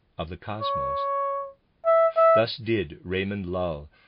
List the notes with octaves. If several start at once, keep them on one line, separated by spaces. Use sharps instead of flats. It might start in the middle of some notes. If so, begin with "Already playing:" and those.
C#5
E5
E5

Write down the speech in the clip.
of the cosmos. Thus did Raymond Lull